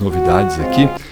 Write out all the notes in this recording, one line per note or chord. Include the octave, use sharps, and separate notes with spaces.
F#4
C#3 G#3 C4 F4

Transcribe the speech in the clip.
novidades aqui.